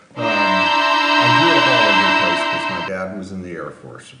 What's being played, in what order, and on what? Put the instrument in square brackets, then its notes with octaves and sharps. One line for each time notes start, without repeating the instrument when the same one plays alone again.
[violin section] D4 E4 A#5 C6 E6 G6